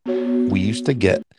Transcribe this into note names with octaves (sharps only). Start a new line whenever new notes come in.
B3 F#4 C#5
A3 D4 F#4